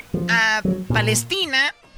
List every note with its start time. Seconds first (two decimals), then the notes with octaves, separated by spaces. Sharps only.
0.14 F3
0.65 F#3
0.90 A#2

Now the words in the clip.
a Palestina